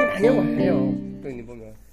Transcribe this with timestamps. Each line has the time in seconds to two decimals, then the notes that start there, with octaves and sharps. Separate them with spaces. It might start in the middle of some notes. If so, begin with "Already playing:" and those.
Already playing: D5
0.22 D3 A#3 D4
0.58 C3 G3 D4